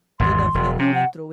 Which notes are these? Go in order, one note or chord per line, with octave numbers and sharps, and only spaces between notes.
G#1 E2 G#2 C6
E1
C3 C#4
F#5